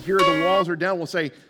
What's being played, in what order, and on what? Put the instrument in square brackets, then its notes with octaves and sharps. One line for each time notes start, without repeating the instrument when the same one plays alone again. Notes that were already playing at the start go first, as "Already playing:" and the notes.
[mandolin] C#4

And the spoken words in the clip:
hear the walls are down, we'll say,